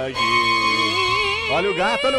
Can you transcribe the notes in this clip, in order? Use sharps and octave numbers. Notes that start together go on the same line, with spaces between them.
C6 C#6 D#6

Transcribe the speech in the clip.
aqui. Olha o gato, olha